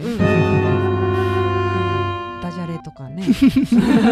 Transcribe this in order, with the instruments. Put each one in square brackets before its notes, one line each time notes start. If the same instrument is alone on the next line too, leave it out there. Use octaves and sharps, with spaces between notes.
[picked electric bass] G2 G#3 C4 [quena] F#4 [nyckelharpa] D#5 A5
[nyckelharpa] F4